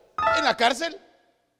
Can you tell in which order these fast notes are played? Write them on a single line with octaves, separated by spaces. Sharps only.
D#6 A5 E5 F6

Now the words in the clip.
En la cárcel.